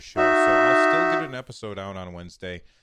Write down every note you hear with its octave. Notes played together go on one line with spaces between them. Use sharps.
D#4 F#4 E5